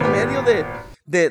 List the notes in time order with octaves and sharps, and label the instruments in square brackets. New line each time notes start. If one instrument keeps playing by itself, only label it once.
[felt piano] G#1 A#2 B3 G4